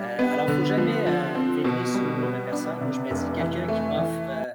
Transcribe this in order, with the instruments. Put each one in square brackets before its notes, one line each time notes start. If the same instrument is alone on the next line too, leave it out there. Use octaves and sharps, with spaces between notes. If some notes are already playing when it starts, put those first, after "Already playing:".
Already playing: [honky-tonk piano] G3 D4
B3
D3
F3
F3
C4
B2
G3
B3
D4
C3
F1
E3
A3
E3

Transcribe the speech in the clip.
Euh, alors, il faut jamais euh, lever le nez sur personne. Moi, je me dis, quelqu'un qui m'offre,